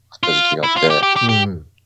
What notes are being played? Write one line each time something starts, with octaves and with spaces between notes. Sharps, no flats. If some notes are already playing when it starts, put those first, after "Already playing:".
F4
E4
F4
G4
G4
G4
G4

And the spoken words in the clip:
作った時期があって、うん。